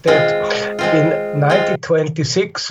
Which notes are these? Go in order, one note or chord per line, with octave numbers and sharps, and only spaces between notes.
G#3 C4 F4
G#3 C4 F4
G#3 C4 F4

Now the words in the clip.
that in 1926,